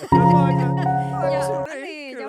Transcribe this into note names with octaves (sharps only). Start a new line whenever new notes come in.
C#3 F3 A#5
F#5
C#5